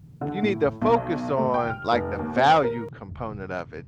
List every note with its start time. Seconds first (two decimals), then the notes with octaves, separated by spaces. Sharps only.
0.21 D3
0.42 A2
0.81 B1
1.38 A3
1.54 G5
1.70 F6
1.92 F1
2.19 D#2
2.36 C4
2.63 A#4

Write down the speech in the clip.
you need to focus on like the value component of it.